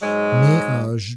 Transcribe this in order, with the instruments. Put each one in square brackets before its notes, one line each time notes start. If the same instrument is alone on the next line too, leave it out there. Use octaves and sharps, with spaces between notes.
[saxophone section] G#2 F#3 G#3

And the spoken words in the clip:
Mais à